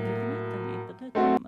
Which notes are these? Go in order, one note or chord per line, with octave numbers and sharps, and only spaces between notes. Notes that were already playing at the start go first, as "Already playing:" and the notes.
Already playing: A2 F#3 A#3
A3 C4 F#4